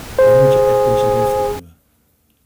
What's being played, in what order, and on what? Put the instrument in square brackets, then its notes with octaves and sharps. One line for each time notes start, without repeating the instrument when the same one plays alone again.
[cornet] G#4 [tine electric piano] C5